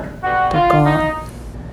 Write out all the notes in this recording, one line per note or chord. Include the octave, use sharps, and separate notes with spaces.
D3 G3 B3 F#4
F4
D#4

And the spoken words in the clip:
とか。